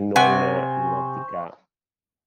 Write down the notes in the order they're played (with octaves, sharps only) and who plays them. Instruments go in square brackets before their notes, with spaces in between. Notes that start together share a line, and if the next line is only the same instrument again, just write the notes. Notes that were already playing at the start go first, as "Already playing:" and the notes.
[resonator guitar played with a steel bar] C3 [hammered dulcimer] C5 C#5 [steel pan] F#5 [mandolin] G#5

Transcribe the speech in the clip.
non in ottica